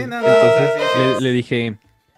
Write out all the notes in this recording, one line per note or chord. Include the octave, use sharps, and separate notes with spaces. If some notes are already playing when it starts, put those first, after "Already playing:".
A#4 E5
C5 D#5